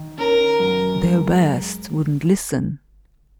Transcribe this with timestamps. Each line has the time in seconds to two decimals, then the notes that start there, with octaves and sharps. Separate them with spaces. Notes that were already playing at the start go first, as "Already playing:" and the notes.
Already playing: D#3
0.18 C#4 A#4
0.60 F#2
1.02 G#3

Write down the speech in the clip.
their best wouldn't listen,